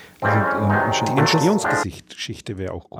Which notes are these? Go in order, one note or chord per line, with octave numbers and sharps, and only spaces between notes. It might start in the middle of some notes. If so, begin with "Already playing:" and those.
F2 C#3 E3 G3 C4
C#4
E2 C3 D#3 F#3 D#4
A#2 F#3 A3
A2 F3 G#3 D4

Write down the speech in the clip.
Also, ähm, Die Entstehungsgeschichte wäre auch gut.